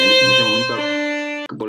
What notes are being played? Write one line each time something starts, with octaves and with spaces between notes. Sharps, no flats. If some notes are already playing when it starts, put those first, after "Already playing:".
Already playing: C5
D4